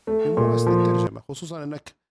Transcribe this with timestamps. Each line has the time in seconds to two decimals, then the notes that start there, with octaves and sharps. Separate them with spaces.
0.07 A3
0.37 A#2
0.66 F3